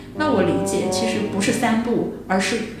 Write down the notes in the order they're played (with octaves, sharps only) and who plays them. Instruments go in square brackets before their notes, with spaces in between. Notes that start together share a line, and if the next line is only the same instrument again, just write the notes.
[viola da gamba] G2 [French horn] G3
[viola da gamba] G#2 [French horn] F#3
[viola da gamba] A2 [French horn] D#3
[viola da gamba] D3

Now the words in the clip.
那我理解其实不是三步，而是